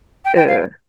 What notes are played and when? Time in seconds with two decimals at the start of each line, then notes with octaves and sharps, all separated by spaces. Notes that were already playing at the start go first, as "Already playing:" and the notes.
0.25 G5
0.36 G5
0.47 F5